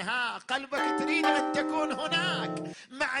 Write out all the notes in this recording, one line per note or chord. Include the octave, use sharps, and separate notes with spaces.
F#3 D#4 G4 A4
C4 D4 D5 G5
A2 D3 D#3 F3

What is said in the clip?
ها قلبك تريد أن تكون هناك. مع